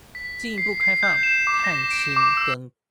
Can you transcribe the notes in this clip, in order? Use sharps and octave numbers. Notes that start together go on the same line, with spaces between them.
B6
C7
C7
G6
E7
D6
A#6
D7
D6
E6